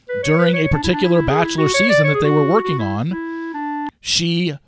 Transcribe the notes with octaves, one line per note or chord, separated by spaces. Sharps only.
B4
C#5
B4
C#5
C#5
D4
E4
D4
E4
E4
G#4
E4
F#4
C#5
D5
C#5
G#4
F#4
F#4
E4
E4
D4